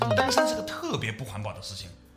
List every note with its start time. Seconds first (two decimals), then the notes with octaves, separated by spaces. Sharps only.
0.02 A#3
0.11 D#5
0.20 C4
0.29 B4
0.37 D#4